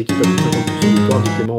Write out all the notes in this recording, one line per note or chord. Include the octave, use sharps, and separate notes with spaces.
C#3
F#3
D#3
D#3
D#3
G#3
G#2
G#2
E3